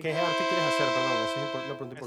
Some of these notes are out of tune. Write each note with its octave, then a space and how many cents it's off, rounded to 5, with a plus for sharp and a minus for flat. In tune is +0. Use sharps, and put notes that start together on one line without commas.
E4 +0 C5 +0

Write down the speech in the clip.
¿qué arte quieres hacer? Perdón, esa es una pregunta importante.